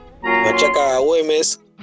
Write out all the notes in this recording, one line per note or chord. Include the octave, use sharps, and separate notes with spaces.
A#2 F#3 C#4 F4 A#5
C6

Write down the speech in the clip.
Machaca Güemes